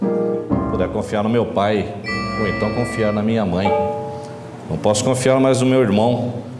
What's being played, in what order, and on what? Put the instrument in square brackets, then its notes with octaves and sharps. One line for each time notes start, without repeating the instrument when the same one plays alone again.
[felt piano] F3 G3 A#3 D#4 G#4
D#1 C2 G3 C6
B3
[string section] C2 A#3 [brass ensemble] A2 [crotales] D6 B6 D7
[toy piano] A4 D5 G#5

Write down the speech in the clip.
puder confiar no meu pai, ou então confiar na minha mãe. Não posso confiar mais no meu irmão,